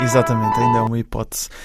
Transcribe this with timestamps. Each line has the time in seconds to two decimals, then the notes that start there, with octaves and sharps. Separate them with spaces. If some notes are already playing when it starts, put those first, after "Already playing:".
Already playing: E4
0.12 B5
0.43 A5
0.52 B5
0.61 A5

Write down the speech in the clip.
É, exatamente, ainda é uma hipótese.